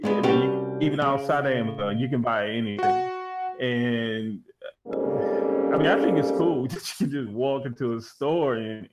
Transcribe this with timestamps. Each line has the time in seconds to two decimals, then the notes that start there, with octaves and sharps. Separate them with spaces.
0.04 G2 G#3 B3
0.23 C2 G3 C#4 F#4 G4 B4
1.02 C#3
2.79 F#4 F#5
4.87 F2 G#2 C#3 G3 A#3 C#4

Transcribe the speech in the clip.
I mean, you even outside of Amazon, you can buy anything, and uh, I mean, I think it's cool that you can just walk into a store and,